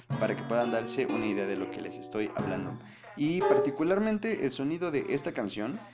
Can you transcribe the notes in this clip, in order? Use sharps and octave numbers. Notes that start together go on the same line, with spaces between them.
C#3 A#3 E4
A#3 F#4 F5
D4 F4 F#4 B4
D2 G#2 B2 E3 G#3
G4 G#4 D5 G#5